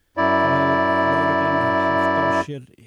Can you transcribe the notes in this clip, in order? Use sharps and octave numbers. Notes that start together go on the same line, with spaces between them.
F#2 E4 D5